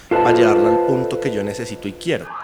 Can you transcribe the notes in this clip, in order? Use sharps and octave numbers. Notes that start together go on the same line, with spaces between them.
F4 A4 B4 C5 D#5 A5